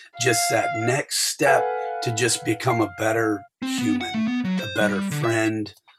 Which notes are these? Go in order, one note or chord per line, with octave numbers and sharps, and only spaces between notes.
F5
A4 B4 F5 F#5 G#5
F5 C7
C4
B3
F#5
A3
B3
F#3
C5
G3
D3
E5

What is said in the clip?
just that next step to just become a better human a better friend